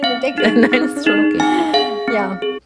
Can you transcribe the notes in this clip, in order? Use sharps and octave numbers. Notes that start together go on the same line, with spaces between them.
C4 F5
D#4 G#4
C4
D#4 G#4
C4 G#5
G#4 F5
C4
G#4